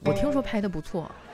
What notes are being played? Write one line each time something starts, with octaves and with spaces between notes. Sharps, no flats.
G3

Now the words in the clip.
我听说拍的不错，